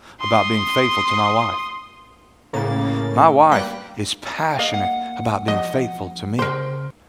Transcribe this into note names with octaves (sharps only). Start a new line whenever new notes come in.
C6 D#6
A2 C#3 A#3 A6
G3 A#3 B4 G5 F#6 A#6
A#3 D#5 F5
F#5
F3 D#5
C#3 A#4 C5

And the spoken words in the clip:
about being faithful to my wife. My wife is passionate about being faithful to me.